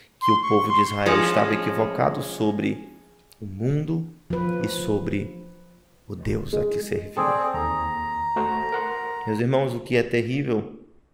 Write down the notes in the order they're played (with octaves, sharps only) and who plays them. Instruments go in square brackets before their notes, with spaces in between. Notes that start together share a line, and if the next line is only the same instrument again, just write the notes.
[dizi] C6
C#6
C6
[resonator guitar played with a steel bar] F3 G#3 C#4
[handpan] F3 B4
[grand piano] G#3
[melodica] C4 G#4 [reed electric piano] A4 D5
[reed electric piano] D#2 [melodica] A#5
[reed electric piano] A3 F#4 C5
A#4 F#5 C6